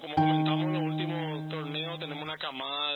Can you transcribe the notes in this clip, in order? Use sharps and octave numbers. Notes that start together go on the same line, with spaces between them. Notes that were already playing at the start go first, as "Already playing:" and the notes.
D#3 G5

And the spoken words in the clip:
como comentamos en los últimos torneos, tenemos una camada